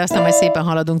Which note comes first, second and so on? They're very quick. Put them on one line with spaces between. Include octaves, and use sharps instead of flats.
E4 F5 D5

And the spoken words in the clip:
aztán majd szépen haladunk